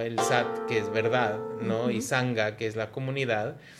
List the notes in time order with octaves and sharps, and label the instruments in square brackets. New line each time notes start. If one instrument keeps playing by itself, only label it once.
[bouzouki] A#3 C4 [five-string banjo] F4 G4 [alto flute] A4